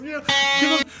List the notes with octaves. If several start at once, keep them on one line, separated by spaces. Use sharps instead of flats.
C#4